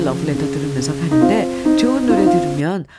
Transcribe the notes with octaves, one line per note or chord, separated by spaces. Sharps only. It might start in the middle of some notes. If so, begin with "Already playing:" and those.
Already playing: C#3 F3
C#3
C#3
D#4
C4 F4
C4 D#4
C4 F4
D#4
F4